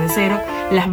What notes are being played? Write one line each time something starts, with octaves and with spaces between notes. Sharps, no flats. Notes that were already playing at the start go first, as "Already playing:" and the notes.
Already playing: A4
E4
E4
D4 F4 C5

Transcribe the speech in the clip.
de cero las